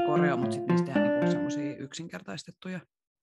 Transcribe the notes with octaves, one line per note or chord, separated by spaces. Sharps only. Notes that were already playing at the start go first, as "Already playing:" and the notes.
Already playing: F4
F3
A2
F3
G#2 D4
F3